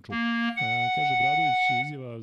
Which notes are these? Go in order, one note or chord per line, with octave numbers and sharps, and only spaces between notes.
A#3
F#5